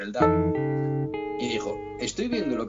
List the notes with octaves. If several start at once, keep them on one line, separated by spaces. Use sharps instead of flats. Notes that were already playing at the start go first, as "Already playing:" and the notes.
F2 E3 D#4 A4
C#3 G4
G#4
D#4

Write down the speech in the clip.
el DAD, y dijo, estoy viendo lo